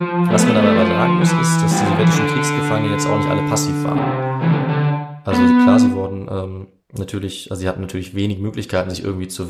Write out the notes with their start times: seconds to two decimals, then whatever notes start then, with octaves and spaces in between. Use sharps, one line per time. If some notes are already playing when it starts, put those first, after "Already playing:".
Already playing: F3
0.30 A3
0.38 B3
0.46 A3
0.55 B3
0.62 A3
0.75 F3
1.22 E3
1.71 G3
1.86 F3
1.98 E3
2.13 D3
3.95 C3
4.41 E3
4.50 D3
4.60 C3
4.69 D3
5.32 B3